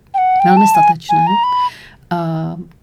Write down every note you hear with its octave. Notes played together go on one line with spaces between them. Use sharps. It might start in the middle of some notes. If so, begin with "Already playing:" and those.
G5
F#5
G5
A5
G#5
G#5
A#5
B5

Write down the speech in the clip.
velmi statečné uh,